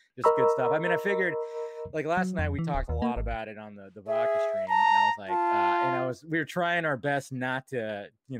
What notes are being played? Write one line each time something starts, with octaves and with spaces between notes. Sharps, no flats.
A#4 D#5 A#5 B5 C#6 E6
F#3
F2
E3
D1
D#2
A#3
G#1
G#4 E5
A5 A#5
F4 A5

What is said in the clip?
just good stuff. I mean, I figured like last night we talked a lot about it on the the vodka stream, and I was like, uh, and I was we were trying our best not to, you